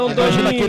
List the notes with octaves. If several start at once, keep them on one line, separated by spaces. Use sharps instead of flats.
F#3